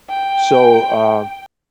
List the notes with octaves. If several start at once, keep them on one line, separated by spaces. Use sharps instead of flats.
G5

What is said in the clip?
so. Uh,